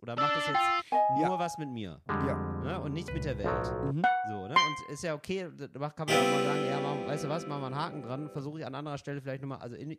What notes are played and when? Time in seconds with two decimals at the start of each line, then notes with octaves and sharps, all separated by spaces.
0.18 D4 D5 E6 A6
0.55 F4 G5
0.92 D#5 G#5
2.09 F2 D3 G3 G#3
3.08 C#2 A#2 B4
3.44 B1 A2 F3 F#3
4.04 F#5
4.56 C6
6.08 G3 B3 C4 E4 F4 G4